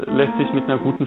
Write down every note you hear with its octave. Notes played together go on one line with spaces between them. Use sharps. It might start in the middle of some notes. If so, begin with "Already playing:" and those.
A3
A#3
C4
F3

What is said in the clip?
lässt sich mit einer guten